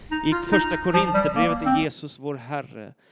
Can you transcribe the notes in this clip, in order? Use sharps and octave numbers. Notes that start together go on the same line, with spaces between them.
D#4
F4
D#4
F3
G3
A#3
C4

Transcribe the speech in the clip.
I Första Korinthierbrevet är Jesus vår Herre.